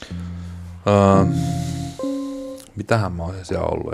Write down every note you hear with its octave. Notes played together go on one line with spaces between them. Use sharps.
F2
G1 F2 C3 E3 C#4 F5
C#4 C5